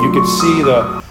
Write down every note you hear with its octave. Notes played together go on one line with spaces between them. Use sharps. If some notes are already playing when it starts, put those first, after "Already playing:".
Already playing: F#3 A3 D4 F4 C6
C#6
D#6
D#6
D#6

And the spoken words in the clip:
you could see the